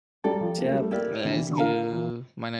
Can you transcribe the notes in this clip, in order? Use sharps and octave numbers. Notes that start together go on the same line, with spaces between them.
G3 A4 D5 G5 A#5
F3
A#3
A3
G3
A3
A#3 E4 G4 A#4 D5
D3
E3
D3
A#4 F5 A#5
E3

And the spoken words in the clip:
Siap. let's go mana